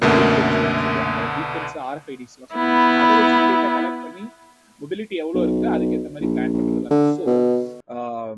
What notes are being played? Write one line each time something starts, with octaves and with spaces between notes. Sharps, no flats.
C2 F#2 B2 D3 A3 A#3
B3 E4
B1
A#1
A#1
D3
B2